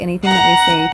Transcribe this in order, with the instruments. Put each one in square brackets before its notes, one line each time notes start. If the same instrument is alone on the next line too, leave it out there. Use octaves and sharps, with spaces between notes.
[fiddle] F#5 A#5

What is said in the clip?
anything that we say